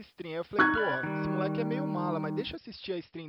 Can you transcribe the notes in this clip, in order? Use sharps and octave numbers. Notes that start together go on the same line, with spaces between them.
D#4 C#6 F#6 G#6
D5 B5 F6
D#3 G3